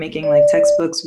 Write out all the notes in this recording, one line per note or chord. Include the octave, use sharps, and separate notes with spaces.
D5